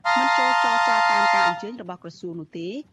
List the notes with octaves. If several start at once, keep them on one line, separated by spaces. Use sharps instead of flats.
F5 A5 A#5 C6 D#6 F6